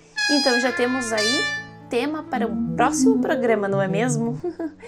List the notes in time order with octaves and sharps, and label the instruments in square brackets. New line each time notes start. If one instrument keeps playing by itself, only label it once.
[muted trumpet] G#5
F4
D5
[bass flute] G#3
A#3
E3
D#4
C4
B3
C5
G4
C#3
E3
D3
D3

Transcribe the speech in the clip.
então já temos aí tema para o próximo programa, não é mesmo?